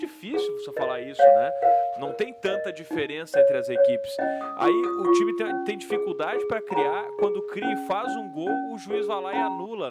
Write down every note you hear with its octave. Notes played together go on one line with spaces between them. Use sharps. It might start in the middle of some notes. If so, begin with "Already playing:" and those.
Already playing: D#4
G#4
A#4 D#5
C#5 F5
A#4 F5
A#4
A#4 D#5
D#4
C#5
C#5
C#4 D#5
D#6
F4 C#6
D#6
F4 C#6
C#4
G#4
G#4
A#5
G#4 G#5
G#4
C#4
C#4
C#4
G#4
C#4 A#5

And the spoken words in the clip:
difícil você falar isso, né? Não tem tanta diferença entre as equipes. Aí o time tem, tem dificuldade para criar, quando cria e faz um gol, o juiz vai lá e anula,